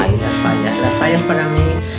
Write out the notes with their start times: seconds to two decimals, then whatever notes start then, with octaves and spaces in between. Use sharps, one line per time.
0.19 C#4 D#4
0.69 D4 E4
1.18 D#4 F4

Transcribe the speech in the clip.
Ay, las fallas. Las fallas para mí